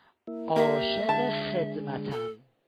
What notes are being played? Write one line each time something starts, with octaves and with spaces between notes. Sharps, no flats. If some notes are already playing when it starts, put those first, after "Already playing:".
A#3 E4
A#3 G4 E5
D3 G#3 A5
A4